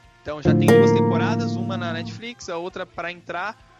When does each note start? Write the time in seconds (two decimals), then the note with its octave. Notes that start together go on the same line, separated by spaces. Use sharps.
0.45 A2 D3 F3
0.68 A#3